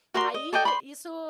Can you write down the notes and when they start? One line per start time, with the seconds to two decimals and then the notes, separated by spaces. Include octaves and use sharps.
0.14 F#4 A#4 D5 C6
0.34 D#5
0.53 A4 D5 D#5 G5
0.65 B5 C6